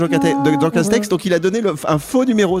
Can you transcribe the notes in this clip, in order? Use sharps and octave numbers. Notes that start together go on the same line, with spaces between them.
C#4
A#3
G3
G#3